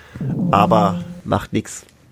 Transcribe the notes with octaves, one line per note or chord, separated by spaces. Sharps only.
C3
D3
F3